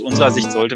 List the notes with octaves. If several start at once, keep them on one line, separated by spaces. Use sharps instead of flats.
A2 G3 A3
B3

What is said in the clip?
unserer Sicht sollte